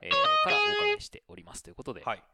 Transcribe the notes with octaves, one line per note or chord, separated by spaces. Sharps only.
C#5
D#5
G#4